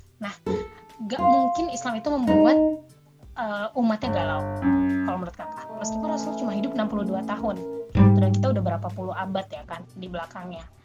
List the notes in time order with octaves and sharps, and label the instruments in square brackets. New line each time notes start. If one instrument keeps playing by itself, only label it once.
[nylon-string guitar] A4
F4
D#4
[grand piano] G1
F#2
[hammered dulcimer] D#4
A3
C#4
E3
A2
A#4
[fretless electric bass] G#2 G3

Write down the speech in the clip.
Nah nggak mungkin Islam itu membuat uh, umatnya galau kalau menurut kakak. Meskipun Rasul cuma hidup 62 tahun kayak gitu. Dan kita udah berapa puluh abad ya kan di belakangnya.